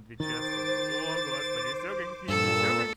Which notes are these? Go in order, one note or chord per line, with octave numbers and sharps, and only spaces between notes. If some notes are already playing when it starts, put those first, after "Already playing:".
D#3 C5 D6 A6
G2 A#2 A4 E6